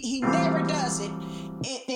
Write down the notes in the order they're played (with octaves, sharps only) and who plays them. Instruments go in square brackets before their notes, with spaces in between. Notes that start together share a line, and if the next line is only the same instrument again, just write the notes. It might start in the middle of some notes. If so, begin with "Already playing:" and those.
[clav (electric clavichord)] E3 F#3 G3 A3 C4 F4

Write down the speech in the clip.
he never does it in,